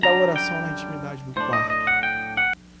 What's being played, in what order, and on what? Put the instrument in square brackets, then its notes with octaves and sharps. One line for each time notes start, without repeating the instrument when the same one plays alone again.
[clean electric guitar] F#2 D3 G3 D4 A#5
G5
A2 A3 D4 C5
D#5
D#5
F#5
G5
F#5